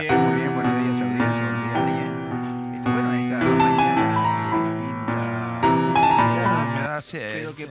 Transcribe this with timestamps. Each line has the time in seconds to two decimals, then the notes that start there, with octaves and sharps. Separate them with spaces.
0.09 C3 E3 F#5
0.64 B2
1.20 A#2
1.75 C3 E3 G5
2.31 B2
2.86 B2
3.41 C3 E3
3.60 A5
3.78 G#5
3.96 A2 E3 A5
4.16 B5
4.25 A#5
4.52 A2 E3 B5
5.08 A#2
5.63 C3 E3 A#5
5.96 G#5
6.03 A5
6.11 A#5
6.18 A#2 B5
6.46 B5